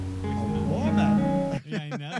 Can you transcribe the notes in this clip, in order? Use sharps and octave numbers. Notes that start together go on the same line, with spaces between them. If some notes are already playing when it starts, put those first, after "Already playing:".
Already playing: F#2
G#3
D#3
F#2
F#3
A3
D#3 G#3
F#3 C#4